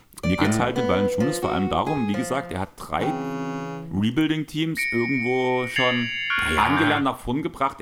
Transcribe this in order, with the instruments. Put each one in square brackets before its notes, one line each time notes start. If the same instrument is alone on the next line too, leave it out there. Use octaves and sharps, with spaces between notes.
[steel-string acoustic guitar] D5
A2
B3
F3
F#4
G#4
F3
[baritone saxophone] C#3 [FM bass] E3 [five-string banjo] F#3 G#4 G5 [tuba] C4
[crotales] A#6 C#7 D7
G#6 A6 C7 C#7 F7 F#7
C#6 F6 F#6 G#6 D7
G6